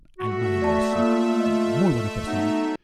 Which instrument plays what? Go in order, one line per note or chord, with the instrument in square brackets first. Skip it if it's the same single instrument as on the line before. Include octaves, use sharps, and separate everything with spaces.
[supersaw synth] A3 E5 [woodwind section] F#4
[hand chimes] D5 A5
[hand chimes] A#3 [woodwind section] F4
[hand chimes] D#5
[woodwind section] F#3 B3 D#4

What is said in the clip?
alma de Dios, un- muy buena persona.